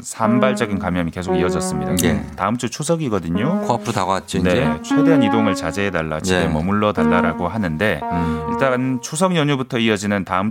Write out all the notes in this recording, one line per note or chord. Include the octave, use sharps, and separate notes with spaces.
G#3
F#3
G#3
A#3
C#4
A#3
A#3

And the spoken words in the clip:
산발적인 감염이 계속 이어졌습니다. 예. 음, 다음 주 추석이거든요. 코앞으로 다가왔죠, 이제. 네, 최대한 이동을 자제해 달라, 집에 네. 머물러 달라라고 하는데 음. 일단 추석 연휴부터 이어지는 다음